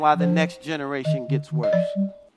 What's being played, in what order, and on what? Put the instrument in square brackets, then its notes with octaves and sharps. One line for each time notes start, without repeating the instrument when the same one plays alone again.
[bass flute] F3
[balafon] C5
[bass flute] D#3 [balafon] D#5
[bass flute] D3
D#3
[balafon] D#5
[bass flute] F3 [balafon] D5
[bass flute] G3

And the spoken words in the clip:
why the next generation gets worse.